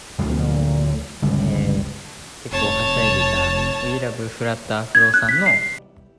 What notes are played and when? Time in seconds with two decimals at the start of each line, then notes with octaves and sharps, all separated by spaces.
0.18 D2 D3 F3 F#3
1.22 G1 C#2
2.52 F1 C#5 A5
4.95 G#6
5.14 F#6
5.29 B6
5.46 C7